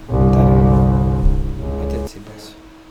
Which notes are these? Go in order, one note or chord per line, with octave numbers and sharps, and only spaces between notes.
G1 C2
C#2